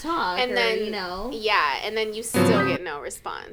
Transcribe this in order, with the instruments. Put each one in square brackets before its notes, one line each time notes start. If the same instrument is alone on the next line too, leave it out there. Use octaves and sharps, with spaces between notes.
[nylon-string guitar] G#2 C#3 C4 [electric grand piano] F3 F#3 B3
[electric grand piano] D#6 G6 B6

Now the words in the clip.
to talk and or, then you know. Yeah and then you still get no response.